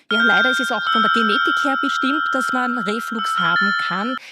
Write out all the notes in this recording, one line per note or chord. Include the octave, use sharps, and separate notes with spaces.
F6
G6
E6
F6
F6
E6
F6
A6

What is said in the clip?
Ja, leider ist es auch von der Genetik her bestimmt, dass man Reflux haben kann.